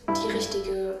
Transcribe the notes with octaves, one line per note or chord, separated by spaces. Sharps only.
G2 E4
G2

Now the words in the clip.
die richtige,